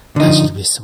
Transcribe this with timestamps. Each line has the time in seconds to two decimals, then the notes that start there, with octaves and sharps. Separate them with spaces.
0.16 D3
0.20 D#4
0.23 F3